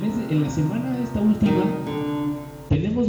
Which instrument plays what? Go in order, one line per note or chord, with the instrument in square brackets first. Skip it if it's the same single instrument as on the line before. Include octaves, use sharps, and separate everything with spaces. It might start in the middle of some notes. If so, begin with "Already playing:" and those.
Already playing: [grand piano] C2 C3 F3
C4
C3
C2
F3
C4
[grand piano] C3 [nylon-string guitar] D#3
[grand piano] C2
[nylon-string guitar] D3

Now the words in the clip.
mes de, en la semana esta última tenemos